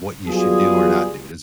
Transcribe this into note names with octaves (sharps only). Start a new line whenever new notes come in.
F#3 G3 B3 F4 G#4